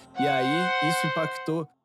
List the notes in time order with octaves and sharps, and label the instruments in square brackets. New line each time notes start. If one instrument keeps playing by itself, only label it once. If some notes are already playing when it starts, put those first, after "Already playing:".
[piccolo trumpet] C5 [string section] F#5